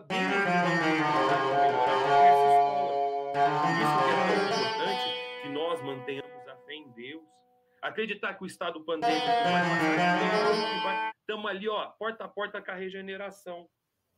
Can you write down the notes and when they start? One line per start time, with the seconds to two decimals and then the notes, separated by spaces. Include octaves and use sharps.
0.10 F#3
0.28 G3
0.45 F3
0.63 E3
0.81 D#3
0.98 D3
1.08 B2
1.16 C3
1.29 C#3
1.33 C3
1.51 C#3
1.69 B2
1.87 C3
2.04 C#3
3.34 C#3
3.45 D3
3.63 E3
3.80 D3
3.98 C3
4.10 G3
4.15 F#3
4.29 G#3
4.33 G3
4.51 A3
4.86 B3
9.02 A#3
9.09 B3
9.26 A#3
9.44 F3
9.62 E3
9.79 D#3
9.97 F3
10.14 F#3
10.32 G#3
10.45 G#3
10.50 A3